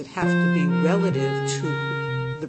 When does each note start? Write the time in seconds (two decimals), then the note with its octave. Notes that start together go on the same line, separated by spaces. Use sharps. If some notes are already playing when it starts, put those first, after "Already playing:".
0.22 F3 C5
0.69 A#4
1.12 C3
1.16 C#3 G#4
1.62 A#4
2.08 C3